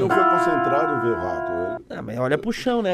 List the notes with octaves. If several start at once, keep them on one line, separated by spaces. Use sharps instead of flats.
E4 F4 F#5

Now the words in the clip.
não foi concentrado ver o rato. Ele- Ah, mas olha pro chão, né?